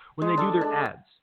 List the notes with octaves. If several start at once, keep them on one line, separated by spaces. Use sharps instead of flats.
G#3
D4 A4
D4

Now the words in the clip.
when they do their ads,